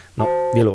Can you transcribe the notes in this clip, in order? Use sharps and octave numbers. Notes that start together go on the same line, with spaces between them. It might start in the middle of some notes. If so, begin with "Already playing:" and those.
F#4 C5 A5